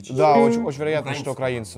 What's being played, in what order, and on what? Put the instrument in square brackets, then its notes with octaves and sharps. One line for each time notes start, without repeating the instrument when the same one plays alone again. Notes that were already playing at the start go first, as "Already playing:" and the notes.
[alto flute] G4
G#4
[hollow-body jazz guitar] A#3 [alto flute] A#4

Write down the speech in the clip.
Да, очень, очень вероятно, что украинцы.